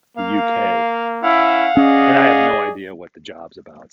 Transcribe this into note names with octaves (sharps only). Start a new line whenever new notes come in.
A#3 F5
C#4 E4 F5 F#5
C#4 G#4 D5 D#5